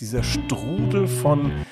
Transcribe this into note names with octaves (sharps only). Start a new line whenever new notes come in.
A#1
D4
B2
D3
D2